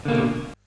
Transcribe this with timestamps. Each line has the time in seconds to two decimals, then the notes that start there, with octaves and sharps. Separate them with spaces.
0.05 D3
0.08 A#3
0.11 B2